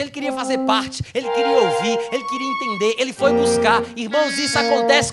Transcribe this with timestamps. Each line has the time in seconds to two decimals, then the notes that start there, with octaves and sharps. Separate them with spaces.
0.19 C4
1.24 A#4 F5 G5 G#5 C6
2.10 C#6
3.17 F2 A#3 G4 G5
4.12 C#4
4.53 A#3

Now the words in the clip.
ele queria fazer parte, ele queria ouvir, ele queria entender, ele foi buscar. Irmãos, isso acontece